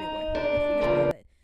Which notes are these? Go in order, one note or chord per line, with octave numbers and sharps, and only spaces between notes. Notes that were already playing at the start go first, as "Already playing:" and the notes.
Already playing: D#4
D4
E2 C#3 F3 A#3